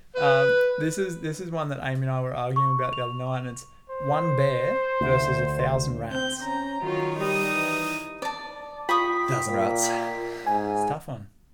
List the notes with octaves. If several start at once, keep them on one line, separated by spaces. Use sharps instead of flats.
B4
C#6
F7
C5
D2
C4 G6
C#4 A#5
D#3 F#3 F4 C#5
G3 D#4 D#6
E3
D5 A5
F4 G5 B5 C#6 D#6 B6
A#2
G#2 G#5